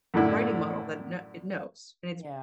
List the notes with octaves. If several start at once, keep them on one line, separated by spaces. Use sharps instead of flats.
F#2 A2 D3 E4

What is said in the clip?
writing model that it knows and it yeah.